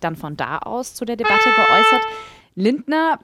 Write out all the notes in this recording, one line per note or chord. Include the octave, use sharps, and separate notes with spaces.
A4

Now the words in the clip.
dann von da aus zu der Debatte geäußert. Lindner